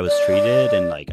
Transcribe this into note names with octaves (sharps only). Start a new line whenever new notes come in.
D5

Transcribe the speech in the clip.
was treated and like